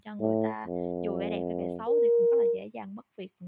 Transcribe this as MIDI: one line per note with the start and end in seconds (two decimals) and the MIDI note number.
0.21 0.48 45
0.66 1.78 41
1.88 2.54 70